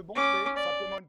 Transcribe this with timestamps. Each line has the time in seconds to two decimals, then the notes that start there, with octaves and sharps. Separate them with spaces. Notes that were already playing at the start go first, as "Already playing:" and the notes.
0.15 C#4 D6
0.56 D5